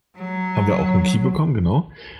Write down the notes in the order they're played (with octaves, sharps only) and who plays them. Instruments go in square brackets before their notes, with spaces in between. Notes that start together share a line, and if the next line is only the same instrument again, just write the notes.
[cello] F#3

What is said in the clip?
Haben wir auch einen Key bekommen, genau.